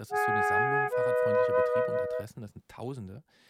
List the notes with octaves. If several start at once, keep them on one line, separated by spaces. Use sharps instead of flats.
G#4 F#5
B4 D#5